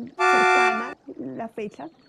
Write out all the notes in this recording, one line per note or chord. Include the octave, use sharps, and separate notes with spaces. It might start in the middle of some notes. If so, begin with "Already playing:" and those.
F#4 F5 A5 D6